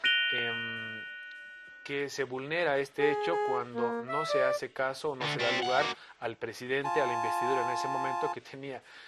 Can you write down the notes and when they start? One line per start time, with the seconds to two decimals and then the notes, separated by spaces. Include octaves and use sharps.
0.04 F#6 A#6 D7 D#7 F7 G7
2.99 G#4
3.31 G#4
3.74 A#3
4.09 E5
4.29 D5
5.21 D2 D3
5.39 G3 C4
5.62 C#2 F#5
5.78 A#3 F#4
6.84 F4 G#5 A5